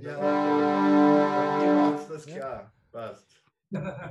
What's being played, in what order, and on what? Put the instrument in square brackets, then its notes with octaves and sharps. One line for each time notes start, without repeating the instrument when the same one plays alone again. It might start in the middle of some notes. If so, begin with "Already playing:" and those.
[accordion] D3 G3